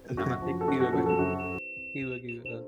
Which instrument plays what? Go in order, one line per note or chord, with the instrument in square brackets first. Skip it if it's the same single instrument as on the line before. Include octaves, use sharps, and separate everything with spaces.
[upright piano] F#2 F#4
C#3 F3
A4
F#2 F#4
F#4
C#3 F3 A4
A4
F#2 F#4